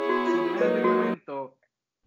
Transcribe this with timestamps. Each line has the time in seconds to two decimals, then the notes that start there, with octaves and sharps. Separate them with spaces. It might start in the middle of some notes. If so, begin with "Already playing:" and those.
Already playing: B3 E4 G#4 C#5
0.09 F#4
0.27 F4
0.61 F#3 A#3 D#4 B4
0.84 F#4